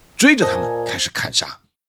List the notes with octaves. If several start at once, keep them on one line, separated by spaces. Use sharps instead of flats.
A#2 A4 C5 D#5 G#5